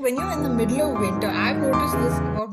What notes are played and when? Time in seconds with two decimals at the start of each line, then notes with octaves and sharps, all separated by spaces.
0.18 E2 D6 E6
0.37 C3 E3
0.56 E2
0.76 C3 E3
0.95 G#2 C6 D6
1.15 D#3 F#3
1.34 G#2
1.54 D#3 F#3
1.73 E2 C6 D6
1.93 C#3 E3
2.12 E2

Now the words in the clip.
when you're in the middle of winter, I've noticed this about